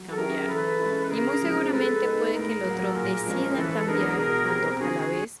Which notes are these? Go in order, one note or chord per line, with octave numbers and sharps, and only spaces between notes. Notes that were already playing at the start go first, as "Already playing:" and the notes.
Already playing: F#3
A4
A#3 C#4 E4 G4 G#4 A#4
E3 A4 B4
G#3 C#4 E4
B4
C#3 G#4 A#4
F3 G#3 C4
G#3 A4 B4
B3 D#4 G#4
A2 G#4 A#4
F#3 A#3
A4
A#2 G#4 A#4
F3 G#3 C#4
E3 A4 B4
A4
G#3 B3 D4 G#4 A#4
B2 G#4 A#4
G3 C4
D3 F#4 G#4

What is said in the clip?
cambiar. Y muy seguramente puede que el otro decida cambiar cuando a la vez